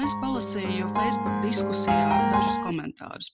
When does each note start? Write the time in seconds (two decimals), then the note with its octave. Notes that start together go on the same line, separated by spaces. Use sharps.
0.03 G#2 A#5 C#6
0.34 G3
0.64 G#2
0.95 A#3 G#5 C6
1.26 G#2
1.57 G3
1.87 G#2 F5 G#5
2.11 G5 A#5
2.19 A#3
2.33 G#5 C6
2.47 G#5